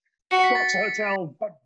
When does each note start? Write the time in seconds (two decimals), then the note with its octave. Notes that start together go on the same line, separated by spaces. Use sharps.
0.31 F#4 C#7
0.44 B6
0.55 A6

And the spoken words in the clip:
Got to the hotel,